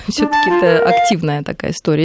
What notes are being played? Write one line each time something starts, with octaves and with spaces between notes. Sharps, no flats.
D4
A5
F4
A#4
F5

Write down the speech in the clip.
Все-таки это активная такая история.